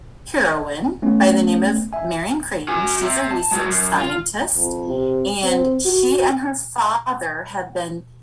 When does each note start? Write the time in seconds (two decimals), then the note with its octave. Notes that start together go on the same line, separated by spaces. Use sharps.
1.02 A3 B3 C#4
1.93 E5 G#5
2.68 F#4 G#5
3.03 C4 E5
3.31 A5
3.51 G#3 F#4
3.65 F#2
3.98 F4
4.56 F2
4.88 C3
5.43 C4
5.85 F#4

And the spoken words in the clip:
heroine by the name of Marion Creighton. She's a research scientist, and she and her father have been